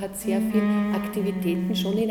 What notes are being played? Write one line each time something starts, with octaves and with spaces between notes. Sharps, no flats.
A3
G#3
F#3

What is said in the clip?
hat sehr viel Aktivitäten schon in